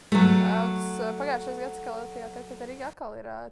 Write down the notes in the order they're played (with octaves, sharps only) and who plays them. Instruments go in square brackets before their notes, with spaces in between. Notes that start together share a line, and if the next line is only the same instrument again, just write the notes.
[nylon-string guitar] F#3 A3